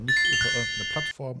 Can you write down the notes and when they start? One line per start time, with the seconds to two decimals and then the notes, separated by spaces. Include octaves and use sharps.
0.08 A6
0.17 C7
0.25 G7
0.33 F7
0.41 F#6